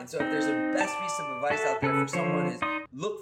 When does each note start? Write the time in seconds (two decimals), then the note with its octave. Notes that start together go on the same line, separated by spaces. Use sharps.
0.20 C4 D#4
0.81 D5 A5
1.50 F#4 A4 E5 A5
1.82 C#3 A4 B4 E6
2.13 D3 F3 C5 C#5
2.62 D#4 D5 D#5 C6 D#6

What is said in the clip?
And so if there's a best piece of advice out there for someone is look